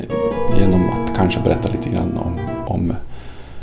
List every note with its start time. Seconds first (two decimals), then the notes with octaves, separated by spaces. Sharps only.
0.10 A#3 A#4 C#5
0.30 A#3 G#4 B4
0.51 B2 E4 G#4
0.66 A#4
0.71 B2 E4 G#4
0.93 A#3
1.13 A#3
1.33 B2
1.54 B2
1.75 A#3
1.95 A#3
2.16 B2
2.37 B2 G4
2.47 E4